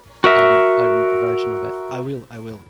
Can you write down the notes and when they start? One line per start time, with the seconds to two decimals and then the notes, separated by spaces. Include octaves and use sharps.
0.24 F#4 A#4 E5